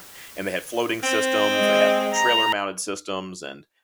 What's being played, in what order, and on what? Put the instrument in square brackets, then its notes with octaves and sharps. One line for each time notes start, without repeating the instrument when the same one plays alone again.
[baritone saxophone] C4
[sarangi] G#3
A#5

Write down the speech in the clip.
and they have floating systems they have trailer mounted systems and